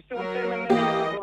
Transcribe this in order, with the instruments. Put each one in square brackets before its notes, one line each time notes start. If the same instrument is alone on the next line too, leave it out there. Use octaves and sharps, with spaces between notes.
[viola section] F#3 A#4
[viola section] E3 D#5 [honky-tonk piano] A#3 G4